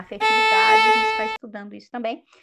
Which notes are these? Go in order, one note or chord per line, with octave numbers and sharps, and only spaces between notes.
A4